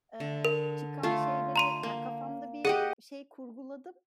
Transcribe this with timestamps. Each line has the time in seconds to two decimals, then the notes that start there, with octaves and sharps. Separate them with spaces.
0.20 D3
0.45 A#4
1.03 A3 F4
1.56 A#5 C6 D#7
1.83 A#3
2.65 G4 G#4 D#5 F#5